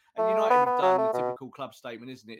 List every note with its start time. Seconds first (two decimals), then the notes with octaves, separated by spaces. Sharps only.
0.18 A3
0.50 B3
0.66 B3
0.82 F#3
0.98 A3
1.13 B2